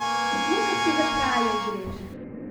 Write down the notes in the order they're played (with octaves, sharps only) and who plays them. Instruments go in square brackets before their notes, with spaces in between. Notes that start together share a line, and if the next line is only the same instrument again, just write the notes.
[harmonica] A#3 G#5 C#6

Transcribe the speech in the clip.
Nunca se retraia a igreja.